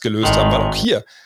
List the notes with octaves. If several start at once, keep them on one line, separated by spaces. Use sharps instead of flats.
G#1 A2 D#3 G#3